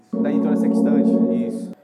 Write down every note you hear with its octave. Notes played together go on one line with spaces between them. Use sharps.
F#3 A3 A#3 C#4